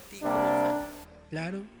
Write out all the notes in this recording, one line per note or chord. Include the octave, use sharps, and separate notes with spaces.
C3 G3 A#3 D4